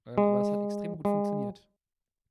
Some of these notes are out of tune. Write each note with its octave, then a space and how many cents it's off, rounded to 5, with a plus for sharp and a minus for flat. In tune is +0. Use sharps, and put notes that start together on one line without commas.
G#3 -25
G#3 -35